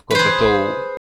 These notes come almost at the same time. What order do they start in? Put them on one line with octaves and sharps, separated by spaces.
B4 C5 G#4